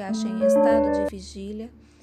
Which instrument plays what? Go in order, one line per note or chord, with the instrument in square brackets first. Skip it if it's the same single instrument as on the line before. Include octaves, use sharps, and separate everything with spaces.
[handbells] A3
A3
C#5
D4
B4
D5